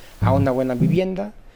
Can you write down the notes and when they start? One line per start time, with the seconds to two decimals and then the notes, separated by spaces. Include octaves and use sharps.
0.22 A1 G#2 F3
0.80 C#3 E3 G3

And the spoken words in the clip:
a una buena vivienda,